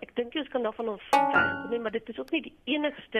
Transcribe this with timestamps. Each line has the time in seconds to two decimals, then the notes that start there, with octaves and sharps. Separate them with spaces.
1.13 C#4 D4
1.35 F6 F#6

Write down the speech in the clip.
Ek dink jy kan daarvan af wegkom nie, maar dit is ook nie die enigste